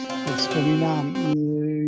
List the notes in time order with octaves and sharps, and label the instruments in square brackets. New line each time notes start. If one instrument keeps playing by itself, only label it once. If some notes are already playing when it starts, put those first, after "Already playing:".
Already playing: [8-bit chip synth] C4
[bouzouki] F4
F#4
G4
F#4
[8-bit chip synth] C4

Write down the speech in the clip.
wspomina y,